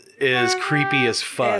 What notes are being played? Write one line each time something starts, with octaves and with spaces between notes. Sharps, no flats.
F#4
G4